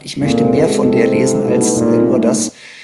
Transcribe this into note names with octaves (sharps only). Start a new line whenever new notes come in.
A#2 G#3 C4 E4 A4
B2 G#3 C4 E4 A4
C3 G#3 C4 E4 A4
G#3 C4 E4 A4
B2 G3 A#3 D#4
A#2 G3 A#3 D#4
A2 G3 A#3 D#4